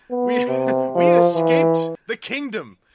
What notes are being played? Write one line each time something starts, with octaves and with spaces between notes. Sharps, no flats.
B3
C3
F3
E3